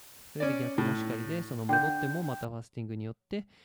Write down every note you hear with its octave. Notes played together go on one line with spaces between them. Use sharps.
C#4 D5
A2
D3 G5 G6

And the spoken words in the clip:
それで逆もしかりで、その戻ってもまたファスティングによって、